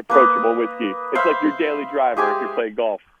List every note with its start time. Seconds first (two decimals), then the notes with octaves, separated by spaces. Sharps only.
0.10 A#3 B4 D#5 D#6
1.15 C5 E5 F5 B5
2.17 G#3 G4 G#5 D6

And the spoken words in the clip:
approachable whiskey. It's like your daily driver if you're playing golf.